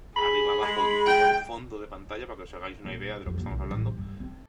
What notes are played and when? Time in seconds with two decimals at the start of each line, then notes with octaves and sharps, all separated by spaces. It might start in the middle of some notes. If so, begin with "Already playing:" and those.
0.17 G#4 B5
0.63 G#3
1.07 G5
2.85 D#1
3.26 F2
3.38 A#2
3.51 C2
3.71 A1
3.86 G3
3.99 G2
4.20 C4